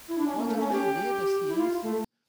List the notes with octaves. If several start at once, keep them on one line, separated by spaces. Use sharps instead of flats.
E4
D4
C#4
A#3
A3
C#4
G4
E4
F4
A3